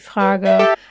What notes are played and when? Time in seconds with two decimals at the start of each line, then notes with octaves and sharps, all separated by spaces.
0.19 B4
0.45 E5
0.59 G4 A4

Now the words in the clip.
Frage,